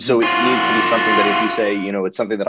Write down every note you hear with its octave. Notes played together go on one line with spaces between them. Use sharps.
F4 F#4